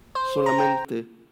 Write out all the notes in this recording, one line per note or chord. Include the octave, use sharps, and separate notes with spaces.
C5
A#5
G5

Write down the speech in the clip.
solamente